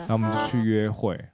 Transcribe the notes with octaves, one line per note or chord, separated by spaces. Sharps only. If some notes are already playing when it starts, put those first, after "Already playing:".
A2 E4
D4
F3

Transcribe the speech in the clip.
然后我们就去约会，